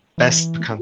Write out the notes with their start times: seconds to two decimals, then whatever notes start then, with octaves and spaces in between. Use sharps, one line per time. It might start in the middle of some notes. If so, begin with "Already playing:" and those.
0.18 E3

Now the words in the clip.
bestbekannt.